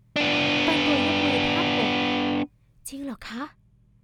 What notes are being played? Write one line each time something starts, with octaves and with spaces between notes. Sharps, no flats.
B3 D4